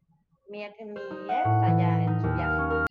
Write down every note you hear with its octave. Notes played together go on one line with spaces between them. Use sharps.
C5
D#4
F#5
A2
E3
B6
D#4
D#2
F5
C#4
A#4